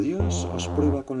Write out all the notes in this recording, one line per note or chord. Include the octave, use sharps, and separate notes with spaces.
F2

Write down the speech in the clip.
Dios os prueba con